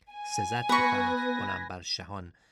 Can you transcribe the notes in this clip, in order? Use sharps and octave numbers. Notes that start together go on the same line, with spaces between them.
G#5
B3 B4 B5 C#6 G#6 A#6